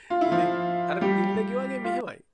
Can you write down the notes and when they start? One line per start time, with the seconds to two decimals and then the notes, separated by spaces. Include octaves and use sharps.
0.10 F4
0.21 E4
0.32 F3 F4
1.01 G3 G4
1.84 F4